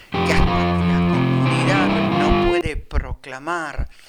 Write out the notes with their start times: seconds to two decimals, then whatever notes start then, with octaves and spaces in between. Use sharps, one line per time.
0.14 F2 G4
0.41 G4
0.47 F2 F4
0.81 F3
1.13 C3
1.46 E3 C4
1.67 D4
1.79 G2
1.89 E4
2.11 G2 F4